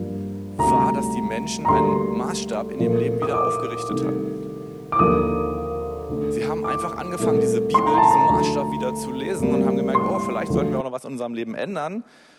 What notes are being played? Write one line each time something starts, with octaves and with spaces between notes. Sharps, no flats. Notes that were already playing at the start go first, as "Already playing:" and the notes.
Already playing: G2 F3 A#3
D2 C3 G3 A#5
A#5
D2 D3 G3 A#3 C6
A#2 F3 A3
D#6
D6
C2 C3 D#3 A3
D6
D#2 D3 F3 A#3 D#6
D2 D3 A3
D6
C2 A#2 A3
C6
A#5
A5
A#5
D2 D3 F3 A3
D2 C3 G3 A#3
C6
D2 D3 F3